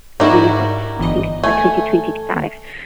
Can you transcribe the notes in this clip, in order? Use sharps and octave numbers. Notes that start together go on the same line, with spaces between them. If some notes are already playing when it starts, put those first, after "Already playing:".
G#2 G3 D#4 E4 F#4 A#4 D5 E7
G1 E3 D#5
A3 G#5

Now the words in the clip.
when is it? I think it's by 2025.